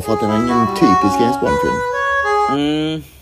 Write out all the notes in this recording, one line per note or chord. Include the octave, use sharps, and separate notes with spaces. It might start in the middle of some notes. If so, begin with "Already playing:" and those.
G#4
E4
F#4
G3
F#4
C#4
B4
B4
C#5
G#4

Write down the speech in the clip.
För att det var ingen typisk James Bond-film? Mm,